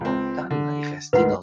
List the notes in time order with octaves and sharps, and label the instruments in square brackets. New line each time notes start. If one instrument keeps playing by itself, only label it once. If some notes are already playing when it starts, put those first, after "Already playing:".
[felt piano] C#2 C4
D3
[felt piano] D2 G#2 D#3 [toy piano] B4 F#5